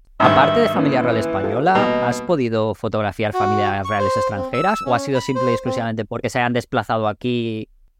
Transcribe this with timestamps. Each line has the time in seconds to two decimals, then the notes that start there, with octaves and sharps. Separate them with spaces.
0.20 G#1 G2 D#3 E5
0.74 E3 A#3 C#4
1.44 F4 G4 A4
1.75 B2 G3 A#3 B3 D#4
3.34 F#4
3.85 C#6
3.99 C5
4.36 C4
4.54 E6
4.85 C#4
5.15 B5
5.35 C5
5.66 C4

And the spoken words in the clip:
Aparte de familia real española, ¿has podido fotografiar familias reales extranjeras o ha sido simple y exclusivamente porque se hayan desplazado aquí?